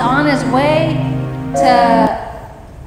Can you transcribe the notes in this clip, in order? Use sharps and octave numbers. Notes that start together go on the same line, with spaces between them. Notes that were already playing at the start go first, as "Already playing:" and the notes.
Already playing: C3 D#3 A#3 F4 C6 D#6
C3 D#3 A#3
C#3 F#3 C4 D#4 C#5 F5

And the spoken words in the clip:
on his way to